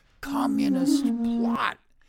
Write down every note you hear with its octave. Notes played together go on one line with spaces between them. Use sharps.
C#4
C4
C#4
D#4
C#4
A#3
A#3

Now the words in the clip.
communist plot